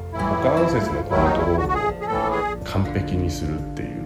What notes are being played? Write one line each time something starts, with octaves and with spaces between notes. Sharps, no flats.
A2 E3 E4
D#2 D#3 F#3 E4
D#4
E4
F#4
F#4
G#4
G#4
A2 E3 A4
G#4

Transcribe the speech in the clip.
股関節のコントロールを完璧にするってい